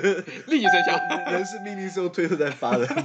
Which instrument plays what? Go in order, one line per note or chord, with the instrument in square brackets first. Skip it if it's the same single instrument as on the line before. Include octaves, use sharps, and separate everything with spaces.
[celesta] F#5 G5 G6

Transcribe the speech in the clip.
立即生效，人事命令是用推特在发的，